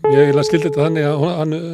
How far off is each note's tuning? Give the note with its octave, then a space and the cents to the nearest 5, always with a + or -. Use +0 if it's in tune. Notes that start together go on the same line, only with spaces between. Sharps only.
A4 -40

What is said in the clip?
Ég, ég skildi þetta þannig að hann